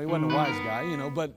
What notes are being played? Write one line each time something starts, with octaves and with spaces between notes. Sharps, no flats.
D#3
B3 B4
A#4
B3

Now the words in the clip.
he wasn't a wise guy, you know, but